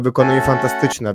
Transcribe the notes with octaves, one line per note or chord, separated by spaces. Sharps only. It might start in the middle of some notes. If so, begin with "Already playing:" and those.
A3 C#4 F#4 A4 G#5
F#5